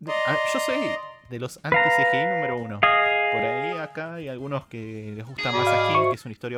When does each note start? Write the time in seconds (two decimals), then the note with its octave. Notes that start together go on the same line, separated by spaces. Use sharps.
0.08 D5 D#5 A#5 C6
1.72 B4 F5 A#5
2.83 G#4 D#5 F5
5.39 G#4
5.54 G#2 F#4 D5 B5
5.67 D#5 F5
5.95 F#4 C5 E5 C#6